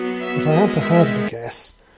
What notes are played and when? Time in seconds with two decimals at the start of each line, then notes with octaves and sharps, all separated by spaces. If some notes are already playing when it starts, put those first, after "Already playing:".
Already playing: F#3 B3
0.21 E5
0.51 D#3 G#3 B3 D#5
0.81 E5